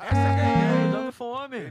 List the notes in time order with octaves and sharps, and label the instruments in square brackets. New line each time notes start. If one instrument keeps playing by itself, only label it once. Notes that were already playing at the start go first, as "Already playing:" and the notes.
[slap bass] G2 [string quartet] A#3 C#4
[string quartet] A#3 C#4
[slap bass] E3 G3
[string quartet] C4